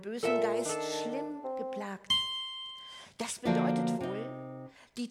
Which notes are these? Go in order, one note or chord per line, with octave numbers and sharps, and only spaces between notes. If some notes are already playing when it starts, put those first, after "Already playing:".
A#2 A4 A#4 E5
D#3 D4 A4
C4
C6
D3 F3 A#3 D4 F#4 D5
C3 D#4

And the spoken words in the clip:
bösen Geist schlimm geplagt. Das bedeutet wohl, die